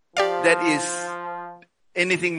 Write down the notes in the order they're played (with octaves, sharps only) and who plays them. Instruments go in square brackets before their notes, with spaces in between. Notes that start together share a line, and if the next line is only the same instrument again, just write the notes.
[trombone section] F3 [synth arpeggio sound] G4 D5 F5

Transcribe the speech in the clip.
that is anything